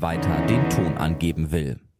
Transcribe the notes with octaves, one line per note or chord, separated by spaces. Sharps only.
E2 D3 E3 C#4 D#4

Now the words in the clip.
weiter den Ton angeben will.